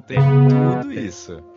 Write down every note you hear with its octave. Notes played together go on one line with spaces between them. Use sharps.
C#3 B3
B2